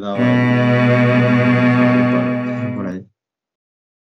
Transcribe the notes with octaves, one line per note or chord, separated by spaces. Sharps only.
B2 G#3